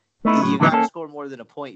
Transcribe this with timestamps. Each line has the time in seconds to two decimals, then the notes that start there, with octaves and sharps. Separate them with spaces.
0.25 A3 B3 D#4 E4
0.42 A2 F#3
0.60 A2 D3 E3 F#3 B3 D#4
0.72 A#3 C#4 A4